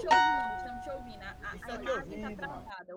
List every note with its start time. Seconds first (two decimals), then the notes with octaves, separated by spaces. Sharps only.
0.11 F#5 A#5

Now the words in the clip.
te novo, ouvindo, travou estamos te ouvindo. A, a, a te imagem está travada.